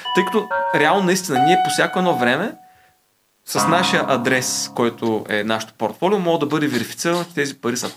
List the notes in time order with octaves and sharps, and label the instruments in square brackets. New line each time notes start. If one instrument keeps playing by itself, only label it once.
[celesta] F#5 B5 A6 F#7
C#5 A#5 C#6 F6 G6
[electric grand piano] F#5
[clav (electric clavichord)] G#2 C#3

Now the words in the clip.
Тъй като реално наистина ние по всяко едно време с нашия адрес, който е нашето портфолио, може да бъде верифицирано, че тези пари са